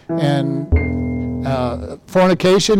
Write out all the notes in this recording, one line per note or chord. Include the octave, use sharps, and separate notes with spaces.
E3
E1 E2 G2 C7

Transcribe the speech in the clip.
and uh, fornication.